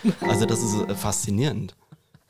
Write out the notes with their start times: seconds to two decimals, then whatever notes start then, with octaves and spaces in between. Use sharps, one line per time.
0.22 F3 G3 A#5 B6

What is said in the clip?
Also das ist äh, faszinierend.